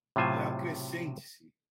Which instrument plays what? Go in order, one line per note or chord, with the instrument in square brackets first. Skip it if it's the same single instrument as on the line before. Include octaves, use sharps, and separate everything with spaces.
[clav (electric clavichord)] A2 C3 F#3 F4 C5 G#5